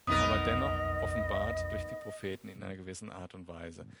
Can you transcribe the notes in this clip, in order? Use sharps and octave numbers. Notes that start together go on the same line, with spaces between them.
B1 F2 B3 D#4 A#4 D#5 D#6